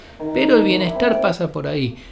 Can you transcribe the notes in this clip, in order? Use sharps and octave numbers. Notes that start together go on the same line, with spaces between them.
D#3
D#4
D4
E4
C4
D6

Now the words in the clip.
Pero el bienestar pasa por ahí.